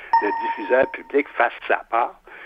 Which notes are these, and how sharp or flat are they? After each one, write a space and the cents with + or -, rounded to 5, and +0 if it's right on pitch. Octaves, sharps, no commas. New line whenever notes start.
A#5 -25